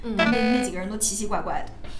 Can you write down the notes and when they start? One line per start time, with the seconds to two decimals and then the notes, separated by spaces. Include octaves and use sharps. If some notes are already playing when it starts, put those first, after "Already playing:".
0.19 E4
0.25 D4
0.32 B3